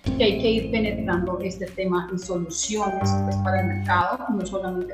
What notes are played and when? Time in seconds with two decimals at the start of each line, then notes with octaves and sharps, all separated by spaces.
0.06 A1 F#2 C4
2.82 G5
3.01 G2
3.55 C#7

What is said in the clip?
que hay que ir penetrando este tema en soluciones pues, para el mercado, no solamente